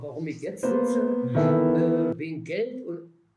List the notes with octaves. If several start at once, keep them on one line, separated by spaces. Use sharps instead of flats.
A#3 B3 C5
D#3 E3 B3 E4 A4